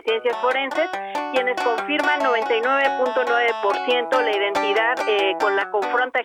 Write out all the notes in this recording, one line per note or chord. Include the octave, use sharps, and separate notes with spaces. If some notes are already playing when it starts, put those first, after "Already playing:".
B2
F#3 A3
G3
D4
F#4
G3
D4 F#4
G3
D4 F#4
G3
D4 F#4
A3
C#4 F#4
A3
C#4 F#4
A3
C#4 F#4
A3
C#4 F#4
E3
G3 D4 G4
E3
G3 D4 G4
E3
G3 D4 G4
E3
G3 D4 G4
F#3
B3 D4 F#4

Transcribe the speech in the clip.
Ciencias Forenses, quienes confirman 99.9% la identidad eh, con la confronta